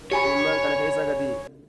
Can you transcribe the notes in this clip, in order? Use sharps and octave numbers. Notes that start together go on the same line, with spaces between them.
G4 C#5 G#5 B5